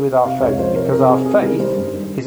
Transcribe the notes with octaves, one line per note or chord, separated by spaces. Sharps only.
C3 F5
C#2 C#5
F3 C5
C3 A#4
C3 A#4
C4 G#4
C3 G#4
G3 A#4
G3 C5
G2
D#3